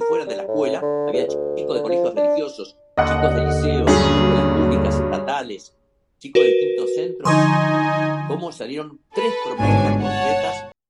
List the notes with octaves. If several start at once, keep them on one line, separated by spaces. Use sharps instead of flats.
A#4
G3
A2
D3
E2
D2
D3
F3
D4
D#2 D3 D#5 F#5
G2 F#3 C#4 G#4
F#4 A#4 B4
D3 F3 D#4 D#5 G#5 C6 C#6 D#6
A4 B4
G1 G#2 B2 D4 C#5 G#5
C#5 F#5 A5